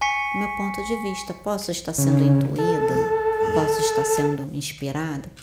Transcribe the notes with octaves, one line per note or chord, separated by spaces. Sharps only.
G#5 C#6 B6 C#7
C#3
A4